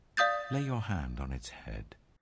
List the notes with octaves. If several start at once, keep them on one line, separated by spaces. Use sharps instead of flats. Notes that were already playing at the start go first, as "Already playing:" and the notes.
D5 F5 D#6 G6 A6